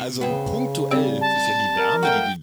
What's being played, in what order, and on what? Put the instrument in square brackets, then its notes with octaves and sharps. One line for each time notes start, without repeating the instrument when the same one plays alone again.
[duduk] C#3 [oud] B3 C4
[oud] G3 [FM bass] C4
[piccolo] A5
[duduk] A#4
[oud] F3 A3 F#4 [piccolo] G5